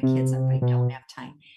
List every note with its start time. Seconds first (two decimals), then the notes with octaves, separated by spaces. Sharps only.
0.03 C3
0.62 B2